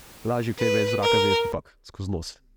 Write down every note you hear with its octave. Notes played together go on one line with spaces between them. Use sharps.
B4
A#4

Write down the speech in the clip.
lažje klej več zraka zajeti kot pa skozi nos.